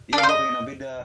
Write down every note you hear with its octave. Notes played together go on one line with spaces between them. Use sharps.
D4
F5
C5
D#5